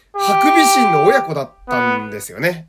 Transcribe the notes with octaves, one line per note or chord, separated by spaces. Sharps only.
G4
B3